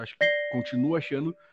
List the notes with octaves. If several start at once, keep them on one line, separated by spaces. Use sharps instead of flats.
D5 A#6 C7 G7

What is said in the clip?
Acho, continuo achando